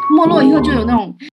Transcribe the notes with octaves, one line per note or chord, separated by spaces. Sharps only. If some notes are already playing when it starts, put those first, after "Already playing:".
Already playing: C#6
D#3 G#3
D#2 C6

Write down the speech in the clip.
没落以后，就有那种